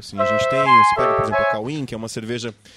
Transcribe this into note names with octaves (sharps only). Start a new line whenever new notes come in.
C5 E5
G#5 C6
G4 A4 C#5 D#5 E5
C5 C#5 E5 G#5